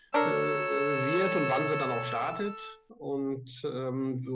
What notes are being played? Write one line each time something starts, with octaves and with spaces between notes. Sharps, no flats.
D4 A4 A#4 C#5 E6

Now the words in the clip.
äh, wird und wann sie dann auch startet. Und ähm,